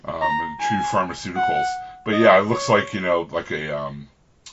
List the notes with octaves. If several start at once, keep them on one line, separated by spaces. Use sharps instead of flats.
A#5
G#5
F#5
D#5
C#5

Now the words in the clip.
um, Trieu Pharmaceuticals. But yeah, it looks like you know like a um,